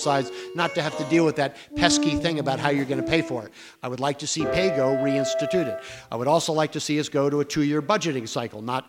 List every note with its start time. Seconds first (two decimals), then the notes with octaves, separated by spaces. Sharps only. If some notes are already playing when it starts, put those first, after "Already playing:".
0.02 F#4 A#4
0.59 C#5
0.88 A#3 C4 D#4
1.72 D4
2.16 D#3
2.91 E4
4.40 G4 C5 E5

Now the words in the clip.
sides not to have to deal with that pesky thing about how you're going to pay for it. I would like to see PAYGO reinstituted. I would also like to see us go to a two year budgeting cycle, not